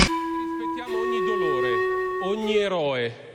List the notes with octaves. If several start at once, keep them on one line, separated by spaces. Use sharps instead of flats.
E4
F#4
G#4